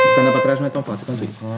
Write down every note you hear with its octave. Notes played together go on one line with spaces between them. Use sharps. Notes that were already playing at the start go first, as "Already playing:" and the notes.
Already playing: C5